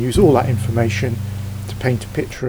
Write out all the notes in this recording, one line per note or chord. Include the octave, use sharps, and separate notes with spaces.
G2 B2